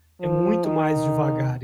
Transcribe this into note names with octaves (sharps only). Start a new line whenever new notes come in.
F3
D#3